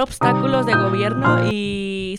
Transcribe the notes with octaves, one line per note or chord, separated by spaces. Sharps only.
C3 D#3 G3 A#5 D#6
A#2 G3 D#6 G6
A#2 F3 C6 F6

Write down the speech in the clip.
obstáculos de gobierno y